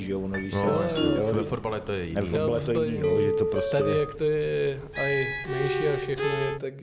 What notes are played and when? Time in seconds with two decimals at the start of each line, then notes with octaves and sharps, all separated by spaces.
0.34 A6 C#7
0.63 B1 C#5 E6
0.96 C#4 D#4 F4
3.04 A4
3.56 C#5
3.82 D#6
4.95 G#5 B6
5.47 F#4 G4
6.17 G#4 A4